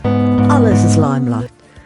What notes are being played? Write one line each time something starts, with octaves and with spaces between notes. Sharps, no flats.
G#2 B3
G#2
G#2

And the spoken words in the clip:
alles is limelight.